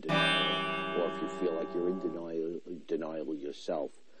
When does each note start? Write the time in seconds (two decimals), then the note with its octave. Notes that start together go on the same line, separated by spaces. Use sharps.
0.09 F#2 E3 G3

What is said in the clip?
denial, or if you feel like you're in denial, denial yourself,